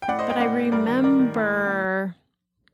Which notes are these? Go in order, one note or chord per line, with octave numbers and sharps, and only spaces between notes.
G5
A2 D5 F#5
C5 D#5
D#5 G5
A2 D5 F#5
G2 A#4 D5
D#3
G2 A#4 D5
D#3
A2
A2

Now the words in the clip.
but I remember.